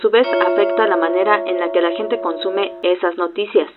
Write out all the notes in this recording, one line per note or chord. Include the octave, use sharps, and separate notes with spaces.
F4 C#5 E5 A#5 C#6